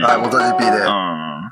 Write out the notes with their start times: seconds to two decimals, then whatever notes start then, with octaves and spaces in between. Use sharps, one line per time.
0.08 F#3 F#4
0.24 E3 E4
0.40 F#3 F#4
0.62 F#3 F#4